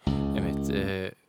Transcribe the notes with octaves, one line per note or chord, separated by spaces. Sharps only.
C#2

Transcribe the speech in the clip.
Einmitt, eh,